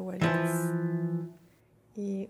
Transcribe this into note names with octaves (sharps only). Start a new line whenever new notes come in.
E3 F3